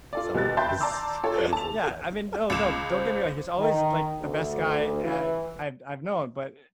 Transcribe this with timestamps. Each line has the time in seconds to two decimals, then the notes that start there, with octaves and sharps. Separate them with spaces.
0.13 F4 A4 D5
0.34 B2 G3 A#4 F#6 A6
0.57 E5 G5 A5 B5 C6 G6
0.81 D5 A5 A#5 C6 D6 E6
1.23 F4 A4 C#5
1.53 A5 F7
2.50 C#2 D6 E7
2.91 C5
3.58 D#3
4.20 D2
5.04 E3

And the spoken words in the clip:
some of those phases. yeah but- i mean no no don't get me wrong he's always like the best guy uh, I've, I've known but